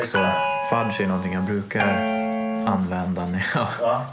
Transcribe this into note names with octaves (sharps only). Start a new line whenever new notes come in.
C#5 G#5 B5 F#6
A3 C#5 F5 G5